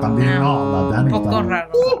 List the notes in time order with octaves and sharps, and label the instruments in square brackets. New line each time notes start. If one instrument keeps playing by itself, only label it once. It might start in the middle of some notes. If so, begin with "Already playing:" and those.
Already playing: [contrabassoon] C#3
G#2
G#2
A#2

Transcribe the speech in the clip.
también, No. no, la Dani Un poco está. raro.